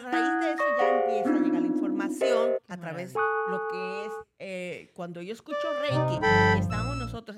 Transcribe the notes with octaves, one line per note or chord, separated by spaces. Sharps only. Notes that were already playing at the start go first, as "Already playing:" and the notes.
E4 F#5 D#6 F#6 G#6
D5 C#6 D#6 A#6
G4 G#4 C5 F5 F#5
B3 C4 D4 D#4 F4
G4 A#4 C5 D#5 E5
A4 G#5 C#6 D#6 F#6
D5
C3 D#4
G1 F3 A4 G5 B5
A#1 E6